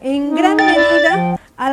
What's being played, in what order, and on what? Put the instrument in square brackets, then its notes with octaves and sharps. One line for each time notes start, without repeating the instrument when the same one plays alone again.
[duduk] D#4
[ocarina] G5 [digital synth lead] A6
[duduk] E4 [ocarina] D5
[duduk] F3 [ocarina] G5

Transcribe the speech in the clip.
en gran medida a